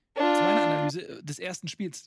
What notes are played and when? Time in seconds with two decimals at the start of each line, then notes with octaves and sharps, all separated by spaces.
0.17 D4 F4